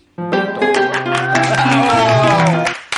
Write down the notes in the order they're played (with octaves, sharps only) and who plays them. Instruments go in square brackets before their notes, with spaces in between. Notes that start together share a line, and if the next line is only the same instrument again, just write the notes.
[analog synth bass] F3
[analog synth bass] G3 [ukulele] G4
[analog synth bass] G#3
[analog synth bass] C3 [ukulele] G#4
[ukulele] G4
F4
E4
C#4
[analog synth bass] A#2 [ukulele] E4
[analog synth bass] C3
[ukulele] E4
[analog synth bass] E3
[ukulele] F4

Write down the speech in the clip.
Brito. ¡Bravo!